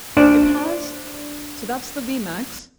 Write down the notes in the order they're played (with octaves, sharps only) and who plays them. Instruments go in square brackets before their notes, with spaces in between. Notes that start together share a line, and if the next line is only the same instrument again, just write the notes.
[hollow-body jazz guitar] D4 C5 D5